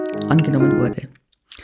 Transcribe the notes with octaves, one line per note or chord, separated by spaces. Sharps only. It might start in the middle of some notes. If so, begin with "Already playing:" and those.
Already playing: D#4 F#4
G#2 D#3 G#3
G#2 D#3 G#3 F4